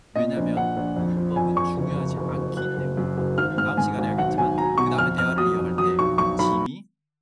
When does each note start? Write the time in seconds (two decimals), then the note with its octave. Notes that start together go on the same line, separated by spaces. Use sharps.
0.16 A#2 D#5
0.37 A#1
0.56 A#1 F#5
0.77 A#1
0.96 F2
1.17 F3
1.36 F2 G#5
1.56 F2 C#6
1.77 F#1
1.97 F#1
2.17 F#1
2.37 F#1
2.57 F#3 F#6
2.77 F#1
2.97 F#2
3.17 F#1
3.38 G#1 F6
3.58 G#2 F6
3.77 G#2 G#5
3.98 G#1
4.18 B1 F#5
4.38 B1 G#5
4.58 F#3 A#5
4.78 B2 C#6
4.98 F2 F6
5.18 F2 F6
5.38 F#3 D#6
5.59 F2
5.78 F#3 D#6
5.99 B1 C#6
6.18 B1 C#6
6.39 B1 B5